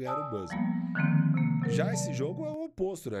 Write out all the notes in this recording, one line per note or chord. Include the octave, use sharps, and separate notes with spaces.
D5 G#5 A5 D#6 E6
F3 G3 A#3 B3
D3 D#3 F3 G#3 A#3 C4
C3 A#3
C3 F#3 A#4
D5 A5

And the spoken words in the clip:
ganhar no buzzer. Já esse jogo é o oposto, né?